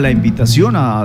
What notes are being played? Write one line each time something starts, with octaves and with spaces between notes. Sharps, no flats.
A3
E3
F#3
A#2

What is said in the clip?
la invitación a